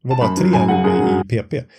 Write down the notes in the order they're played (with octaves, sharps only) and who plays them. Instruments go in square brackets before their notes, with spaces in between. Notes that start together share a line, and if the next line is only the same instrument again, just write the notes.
[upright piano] A5
F#2 B5
F#3
F#2 G#5
C#3 F#5
F#2 G#4
F#3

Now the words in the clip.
Det var bara tre han gjorde i PP.